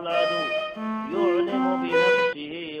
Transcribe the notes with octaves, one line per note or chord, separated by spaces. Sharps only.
D#5
A3
F4
C4
B4